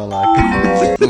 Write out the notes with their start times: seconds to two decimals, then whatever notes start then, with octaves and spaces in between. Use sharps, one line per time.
0.11 G5 A5
0.23 E4
0.38 G3 A#3 C4 F4
0.51 F#3 C4 G4 B4 D5 C#6
0.63 B4 F5
0.82 G#4 C5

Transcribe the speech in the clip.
cara. No